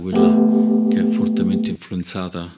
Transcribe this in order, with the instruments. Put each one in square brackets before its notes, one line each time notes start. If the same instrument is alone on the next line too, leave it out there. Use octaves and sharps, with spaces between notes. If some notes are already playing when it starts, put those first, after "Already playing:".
[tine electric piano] A3 B3 G4